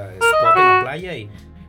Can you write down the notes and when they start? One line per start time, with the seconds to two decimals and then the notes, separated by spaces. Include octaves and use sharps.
0.21 A#4
0.33 D#5
0.44 E5
0.56 F#4